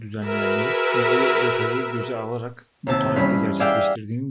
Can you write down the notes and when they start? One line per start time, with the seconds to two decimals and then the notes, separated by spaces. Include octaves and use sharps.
0.24 F#4 G#4 A#4 B4 E5
2.87 D#2 C3 A5 E6
3.16 G2 E3 C#4 B5
3.60 G#4 D5 E5 F5 G5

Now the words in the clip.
düzenleyenlerin bu detayı göze alarak bu tarihte gerçekleştirdiğini